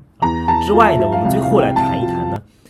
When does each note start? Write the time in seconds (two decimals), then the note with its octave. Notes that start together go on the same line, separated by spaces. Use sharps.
0.22 E2 A#5
0.48 E2 A5
0.73 F3 F5
0.86 E5
0.99 F3 E5
1.12 F5
1.25 C2 F5
1.43 F5
1.51 C2
1.59 G5
1.76 C2 A5
2.02 F3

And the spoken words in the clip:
啊之外呢，我们最后来谈一谈呢，